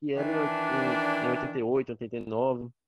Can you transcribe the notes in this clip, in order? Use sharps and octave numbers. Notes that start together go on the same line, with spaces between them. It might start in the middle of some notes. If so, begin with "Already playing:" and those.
D#3 E3 D4